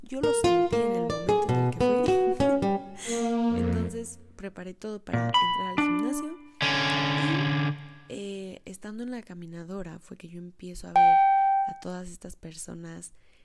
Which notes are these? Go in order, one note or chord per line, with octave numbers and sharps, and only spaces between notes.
A#4
F4
A#3
D5
G#4
B2
B3
F#4
C#4
G3
A#3
F2
A#2
B5
D4
D3 C#4
G5